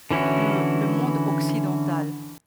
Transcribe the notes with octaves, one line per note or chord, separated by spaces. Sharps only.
D3 E3 C#4 E4 F#4